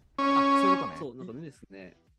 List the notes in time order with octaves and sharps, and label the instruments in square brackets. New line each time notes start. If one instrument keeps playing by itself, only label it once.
[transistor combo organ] C#4